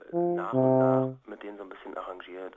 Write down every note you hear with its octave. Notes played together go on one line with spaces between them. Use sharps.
F3
C3